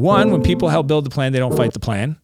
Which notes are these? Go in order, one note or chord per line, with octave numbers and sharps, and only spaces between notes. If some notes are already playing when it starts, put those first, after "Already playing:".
B2 A3 C4
D#3 F#3 A3 D#4